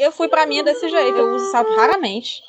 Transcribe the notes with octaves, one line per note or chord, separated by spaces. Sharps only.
A4
C5
B4
A4
G4
E4
B4
A4
G4
A4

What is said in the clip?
Eu fui pra minha desse jeito. Eu uso salto raramente.